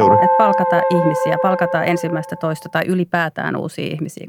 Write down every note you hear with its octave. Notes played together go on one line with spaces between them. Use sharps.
C5 A5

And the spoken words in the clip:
Juuri. Että palkata ihmisiä, palkata ensimmäistä toista tai ylipäätään uusia ihmisiä.